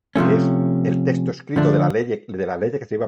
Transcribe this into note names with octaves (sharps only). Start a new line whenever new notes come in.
C3 F3 A3 C#4
D3 F3 A3 D4